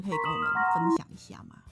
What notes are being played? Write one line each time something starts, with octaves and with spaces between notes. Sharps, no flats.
A#4 A#5 C6 C#6 B6
D#6 E7 F#7
F6
F#5 A#5 C6 C#6 A#6
A#5
E4 C6